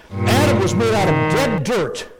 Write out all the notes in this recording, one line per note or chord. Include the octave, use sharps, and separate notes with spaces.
G2 A#2
D#3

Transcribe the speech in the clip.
Adam was made out of dead dirt.